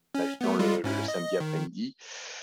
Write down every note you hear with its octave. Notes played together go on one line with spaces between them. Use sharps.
C#4
A3 B3
G3 G#3 F4
G#2 C#4 E4
D#5
D#3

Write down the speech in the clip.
naviguant le, samedi après-midi.